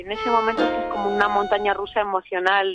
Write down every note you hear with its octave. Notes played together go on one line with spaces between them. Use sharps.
A4
A#3 D#4 F4 C5
F#5